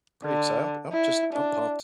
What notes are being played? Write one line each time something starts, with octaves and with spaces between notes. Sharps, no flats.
D3
E4
D4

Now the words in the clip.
pretty exciting. I'm, I'm just I'm pumped.